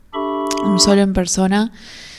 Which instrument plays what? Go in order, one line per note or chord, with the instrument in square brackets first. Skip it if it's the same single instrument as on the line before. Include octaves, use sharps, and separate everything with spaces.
[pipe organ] D4 G4 A4 E5 B5 C#6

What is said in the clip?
un sol en persona